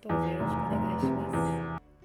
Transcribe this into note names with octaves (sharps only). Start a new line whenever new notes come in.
E2
F1
F1
C3
E2